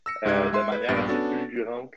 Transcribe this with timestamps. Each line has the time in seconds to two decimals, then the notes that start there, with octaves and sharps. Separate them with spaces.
0.06 E6 A#6 C#7
0.25 C#2 G#2 G4 E5 F#6 G#6
0.53 G#3 E5 C6
0.72 B4
0.89 A#1 G2 G3 B3 A6
1.08 B3 C#4 D4 F#4 A4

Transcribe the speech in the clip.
euh, de manière assez fulgurante.